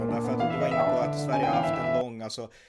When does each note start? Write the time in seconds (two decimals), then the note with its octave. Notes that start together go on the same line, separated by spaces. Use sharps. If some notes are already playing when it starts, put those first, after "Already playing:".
Already playing: A#2
0.09 D4
0.24 B3
0.39 E3 F5
0.50 E5
0.55 E3
0.60 D#5
0.71 B3 E5
0.86 D4
1.01 D3
1.17 D3
1.32 C#4 G#5
1.43 G5
1.48 E3 F5
1.63 E3 E5
1.73 E5
1.79 E3
1.84 E5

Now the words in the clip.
Mm. Därför att du var inne på att Sverige har haft en lång, alltså